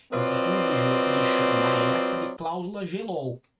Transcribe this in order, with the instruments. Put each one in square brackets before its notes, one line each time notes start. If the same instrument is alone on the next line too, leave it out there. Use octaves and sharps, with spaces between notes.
[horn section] F#3 C4 F4 B4 D5 D#5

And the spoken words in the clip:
Eu costumo de, de chamar essa de cláusula GELOL.